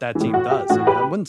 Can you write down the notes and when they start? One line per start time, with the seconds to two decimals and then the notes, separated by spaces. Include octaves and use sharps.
0.15 A2 E3
0.34 F#4
0.51 G4
0.70 A2 E3 F#4
0.87 G4 B4